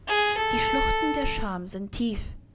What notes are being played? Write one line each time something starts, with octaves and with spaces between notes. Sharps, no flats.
G#4
A4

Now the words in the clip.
Die Schluchten der Scham sind tief,